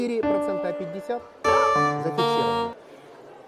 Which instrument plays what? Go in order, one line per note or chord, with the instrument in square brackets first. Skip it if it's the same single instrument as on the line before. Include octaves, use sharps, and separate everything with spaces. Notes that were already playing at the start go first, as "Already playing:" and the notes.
[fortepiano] D4
[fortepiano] A4 C#5 [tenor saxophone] D5
[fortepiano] D3
[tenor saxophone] A#3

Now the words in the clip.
4%, а 50% Да. зафиксировали.